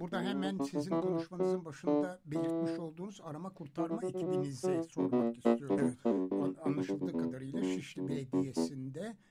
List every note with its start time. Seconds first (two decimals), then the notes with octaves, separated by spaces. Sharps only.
0.12 A#2
0.23 B2
0.33 C#3
0.43 D3
0.59 C#3
0.75 D3
0.91 E3
1.02 F#3
1.12 E3
1.39 F#3
1.87 D3
2.35 E3
3.78 E3
3.90 E3
4.02 F#3
4.14 F#3
4.21 E3
4.26 F#3
4.63 F#3
4.74 E3
4.98 F#2
5.12 B2
5.21 A#2
5.45 A#2
5.69 G2
5.81 E2
6.05 A#2
6.12 G2
6.17 F#2
6.31 G2
6.41 F#2
6.65 F#2
6.77 F#2
6.88 G2
7.01 F#2
7.13 E2
7.53 E2
7.60 F#2
7.97 F#2
8.08 E2
8.33 F#2
8.56 E2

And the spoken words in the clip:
burada hemen sizin konuşmanızın başında belirtmiş olduğunuz arama kurtarma ekibinizi sormak istiyorum. Evet. Anlaşıldığı kadarıyla Şişli Belediyesi'nde